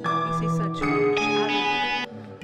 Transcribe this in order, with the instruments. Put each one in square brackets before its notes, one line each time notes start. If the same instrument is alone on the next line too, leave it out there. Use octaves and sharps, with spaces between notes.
[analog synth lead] E3 [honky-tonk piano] D6 G#6
[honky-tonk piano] D3 D#6 C#7 [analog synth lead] G#4
[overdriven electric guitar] G#5
[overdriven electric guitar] B3 [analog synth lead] G#5